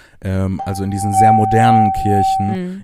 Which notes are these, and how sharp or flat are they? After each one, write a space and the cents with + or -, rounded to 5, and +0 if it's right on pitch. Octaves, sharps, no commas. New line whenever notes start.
G5 -5
G5 -35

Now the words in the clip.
ähm, also in diesen sehr modernen Kirchen, Mhm.